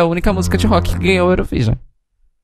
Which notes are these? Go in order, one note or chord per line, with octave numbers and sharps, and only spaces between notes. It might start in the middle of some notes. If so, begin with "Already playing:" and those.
F2